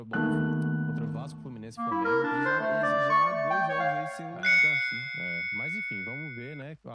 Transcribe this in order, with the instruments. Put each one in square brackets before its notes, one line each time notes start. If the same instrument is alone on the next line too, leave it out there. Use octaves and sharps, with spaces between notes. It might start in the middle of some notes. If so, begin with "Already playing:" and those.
[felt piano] D#2 A3 B3 F#6
[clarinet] A#3
E4
A#4
D4
C5
A3
D5
C#6
A3
G5
C#5
F5
[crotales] F#6 C7 C#7